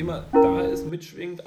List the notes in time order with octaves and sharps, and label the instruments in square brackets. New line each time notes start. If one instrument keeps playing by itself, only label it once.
[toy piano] C#4 E4 A#4